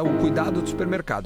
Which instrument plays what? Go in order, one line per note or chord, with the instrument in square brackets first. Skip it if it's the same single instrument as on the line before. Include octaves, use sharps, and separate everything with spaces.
[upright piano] G#2 D#3 G#3 C4 E4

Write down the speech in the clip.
O cuidado do supermercado.